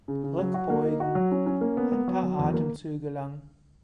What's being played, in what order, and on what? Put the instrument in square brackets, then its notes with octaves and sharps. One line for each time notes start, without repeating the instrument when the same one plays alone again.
[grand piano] C#3
C#3
F#3
F#4
A#3
D#4
F#4
F#3
C#4
C#4
A#3
B3
B3
F#3
F#3
E2
A#3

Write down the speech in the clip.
Rückbeugen ein paar Atemzüge lang